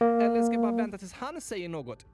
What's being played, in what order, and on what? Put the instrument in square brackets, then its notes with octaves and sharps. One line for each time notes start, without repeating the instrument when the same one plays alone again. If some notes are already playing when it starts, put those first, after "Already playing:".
[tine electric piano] A#3